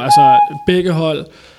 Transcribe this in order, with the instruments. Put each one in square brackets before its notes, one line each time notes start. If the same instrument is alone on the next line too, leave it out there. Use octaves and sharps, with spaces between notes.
[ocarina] G#5